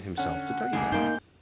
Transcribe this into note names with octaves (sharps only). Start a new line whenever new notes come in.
D3 C#4 F#5
C2 A2 C#3 G#3 A#3
A#3 D#4 C5 G5 G6